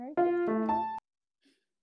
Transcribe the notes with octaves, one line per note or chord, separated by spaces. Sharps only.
F4
A3
A5